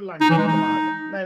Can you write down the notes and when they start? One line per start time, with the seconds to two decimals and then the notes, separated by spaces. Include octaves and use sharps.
0.21 D#4
0.30 E3
0.38 G#3
0.47 D#4